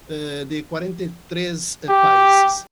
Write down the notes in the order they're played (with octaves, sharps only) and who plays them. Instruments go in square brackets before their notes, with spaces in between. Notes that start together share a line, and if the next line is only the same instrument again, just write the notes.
[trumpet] G4